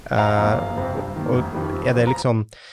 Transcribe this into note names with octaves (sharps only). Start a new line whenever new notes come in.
F1 F5 A#5
F2 F3 A#3
G1
F2 C3 G3 C4
G2
D#3 A#3
F1
F2 D#3 G3
F2
F3 C4
A#5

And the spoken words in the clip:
Uh, og er det liksom